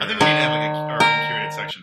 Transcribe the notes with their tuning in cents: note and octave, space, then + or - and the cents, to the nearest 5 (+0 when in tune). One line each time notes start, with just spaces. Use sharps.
D#3 -40 C#5 +0
A#4 -10 G5 +45